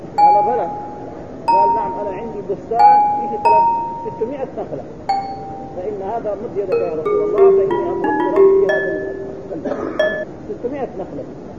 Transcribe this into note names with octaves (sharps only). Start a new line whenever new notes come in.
G#5
A#5
G#5
A#5
G5
A#4
G#4
G4
F4
D#4
F4
G4
D#5
D#5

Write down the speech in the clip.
قال بلى. قال نعم أنا عندي بستان فيه ثلاث 600 نخلة. فإن هذا مد يدك يا رسول الله فإني اقرضت ربي هذا 600 نخلة.